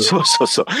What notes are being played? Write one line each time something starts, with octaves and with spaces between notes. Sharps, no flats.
A4
B5
C6
A#5